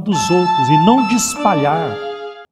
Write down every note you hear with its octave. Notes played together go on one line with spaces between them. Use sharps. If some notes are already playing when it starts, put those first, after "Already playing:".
A5 E6
A5
E6
D4 D5
G#4 F5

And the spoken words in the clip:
dos outros e não de espalhar.